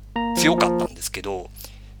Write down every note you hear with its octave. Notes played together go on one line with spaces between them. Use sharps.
A#3 A#5
F3
F3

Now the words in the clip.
強かったんですけど、